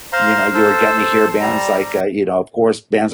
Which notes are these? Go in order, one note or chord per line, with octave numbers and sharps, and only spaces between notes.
C5 F5 A#5 C6
A4 C5
G3 A#5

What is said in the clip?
you know, you were getting to hear bands like, uh, you know, of course, bands